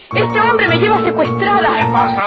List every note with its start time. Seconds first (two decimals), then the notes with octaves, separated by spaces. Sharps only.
0.11 A#2 C#6
0.23 A#5
0.30 C#6
0.40 A3
0.48 D6
0.68 A#2 F6
0.96 A3 E6
1.25 A#2 C#6
1.52 A3
1.75 A5
1.80 A#2 A#5
1.96 G5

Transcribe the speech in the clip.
Este hombre me lleva secuestrada. ¿Qué pasa?